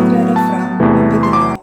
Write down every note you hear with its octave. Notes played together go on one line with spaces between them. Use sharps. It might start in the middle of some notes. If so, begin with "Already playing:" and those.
Already playing: A2 F#3 B3
A5
E2 C3 E3 A3
C6
D6